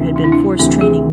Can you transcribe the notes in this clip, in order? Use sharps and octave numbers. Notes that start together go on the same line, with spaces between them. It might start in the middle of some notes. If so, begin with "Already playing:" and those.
Already playing: D2 C3 E3
D4
E4
D4
D2 C3 E3 E4
G#4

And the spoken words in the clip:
had been force training